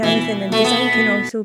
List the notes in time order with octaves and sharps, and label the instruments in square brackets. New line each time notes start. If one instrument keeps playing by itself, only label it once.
[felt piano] B2 [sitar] E3
[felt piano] B2 [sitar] A3
[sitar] B3
[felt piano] B2